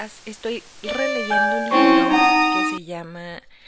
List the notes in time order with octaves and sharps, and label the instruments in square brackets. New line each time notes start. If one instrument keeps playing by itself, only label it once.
[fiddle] D5
[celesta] G#5 G6 G#6
[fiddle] C4 C#4 [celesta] E4 C#6
[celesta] D#4 F#5 [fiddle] A#5 D#6